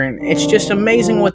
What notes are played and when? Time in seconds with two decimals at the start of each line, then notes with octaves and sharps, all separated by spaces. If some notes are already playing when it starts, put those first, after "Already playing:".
0.18 F2 C3 D#3 D4
0.53 D#4
0.87 D#2 D3 F3 D4 F4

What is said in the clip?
and it's just amazing what